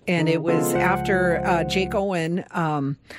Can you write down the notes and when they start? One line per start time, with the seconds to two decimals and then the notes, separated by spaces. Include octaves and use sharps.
0.18 D3 D#3 D#4
0.48 C#3 F3 G#3 B3 F4 A4
0.75 C#2 F3 C5 F#5